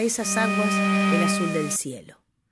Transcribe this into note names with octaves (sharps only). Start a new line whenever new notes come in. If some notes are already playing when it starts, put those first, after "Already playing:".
G3 D#5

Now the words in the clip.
esas aguas el azul del cielo.